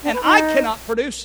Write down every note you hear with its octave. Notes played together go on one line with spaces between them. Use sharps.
D4
B4
D#4